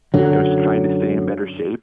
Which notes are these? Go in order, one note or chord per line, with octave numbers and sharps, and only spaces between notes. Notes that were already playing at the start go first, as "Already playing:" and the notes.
F#2 D3 F#3